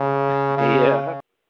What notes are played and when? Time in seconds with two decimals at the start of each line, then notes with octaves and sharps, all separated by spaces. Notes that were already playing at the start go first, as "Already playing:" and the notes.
Already playing: C#3
0.57 C#3